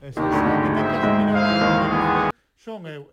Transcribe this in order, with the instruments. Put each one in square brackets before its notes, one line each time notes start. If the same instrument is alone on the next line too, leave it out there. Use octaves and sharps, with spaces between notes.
[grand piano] D#2 D#3 [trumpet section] A#3 D4 G4
[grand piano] D2 D3
G#2 G#3
[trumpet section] E4 G#4 C5 E5 G5
[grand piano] G#2 G#3
[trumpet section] E4 G#4 C5 F5
[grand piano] E3
D#2 D#3
[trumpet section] B3 D4 F4 G#4